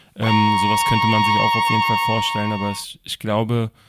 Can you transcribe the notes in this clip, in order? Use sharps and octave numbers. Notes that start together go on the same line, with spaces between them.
A#5 C#6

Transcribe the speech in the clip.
Ähm, sowas könnte man sich auch auf jeden Fall vorstellen, aber es, ich glaube,